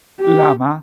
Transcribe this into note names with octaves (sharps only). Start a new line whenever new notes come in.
G4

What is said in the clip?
למה?